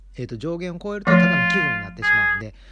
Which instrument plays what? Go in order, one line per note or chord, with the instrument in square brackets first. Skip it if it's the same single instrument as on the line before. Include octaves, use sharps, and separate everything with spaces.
[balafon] F3 A3 C#5 [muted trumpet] F4
[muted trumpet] G#4